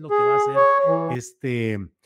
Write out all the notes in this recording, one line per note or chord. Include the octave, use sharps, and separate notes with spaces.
G#4
C#5
E3